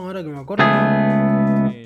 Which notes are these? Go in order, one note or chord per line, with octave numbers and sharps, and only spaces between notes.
C#2 A3 B3 G#4